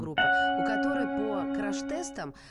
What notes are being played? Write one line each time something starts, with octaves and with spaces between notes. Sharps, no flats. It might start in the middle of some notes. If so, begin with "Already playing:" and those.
C#4 F#5